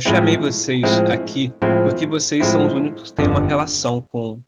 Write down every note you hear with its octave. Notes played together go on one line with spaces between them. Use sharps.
A2 F3 G#3 C4 E4
A2 F3 G#3 C4 E4
A2 F3 G#3 C4 E4
A2 F3 G#3 C4 E4
G1 F2 D3